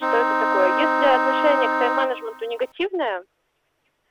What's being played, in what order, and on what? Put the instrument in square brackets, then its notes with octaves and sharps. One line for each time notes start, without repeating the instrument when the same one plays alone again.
[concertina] C4 D#4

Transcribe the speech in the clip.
что это такое. Если отношение к тайм-менеджменту негативное,